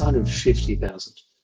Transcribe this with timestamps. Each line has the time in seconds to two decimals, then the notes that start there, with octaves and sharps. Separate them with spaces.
0.02 B1 A#2
0.48 A#1
0.66 F#1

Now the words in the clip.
one hundred fifty thousand